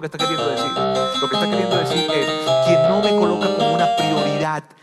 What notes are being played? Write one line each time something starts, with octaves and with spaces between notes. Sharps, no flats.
C4 G5
A#2
C4
C2
C4
C4
G#3
A#2
C2 G#5
D#3
G5
D#3
A#5
D#3
C3 G#5
C3
C2
G#3
G#2
G3
A#3
A#3
G#2 A#4
G3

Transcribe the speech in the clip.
que está queriendo decir. Lo que está queriendo decir es, quien no me coloca como una prioridad